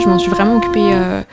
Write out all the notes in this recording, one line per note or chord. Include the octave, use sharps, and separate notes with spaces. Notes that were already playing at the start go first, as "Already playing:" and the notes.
Already playing: F4
F2
D3
F2
C3 E3